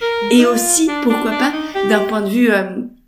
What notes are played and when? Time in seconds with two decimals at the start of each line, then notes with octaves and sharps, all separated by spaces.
0.01 A#4
0.39 D#4
0.44 F4
0.88 D4
1.10 D4
1.31 D4
1.53 D#4
1.75 G4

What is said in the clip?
mm. et aussi, pourquoi pas, d'un point de vue euh,